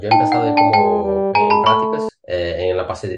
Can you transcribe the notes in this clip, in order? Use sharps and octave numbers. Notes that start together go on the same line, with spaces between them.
D#4 G5 A5
F#5
D4
G5 A5
G#3 G5 A5
G3
G#3 G#5 A#5
A5 B5
A3 B5 C#6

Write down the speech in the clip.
Yo he empezado como eh, en prácticas eh, en la,